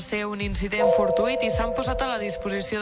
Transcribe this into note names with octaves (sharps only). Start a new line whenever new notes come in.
B4 C5 E5 F5 A#5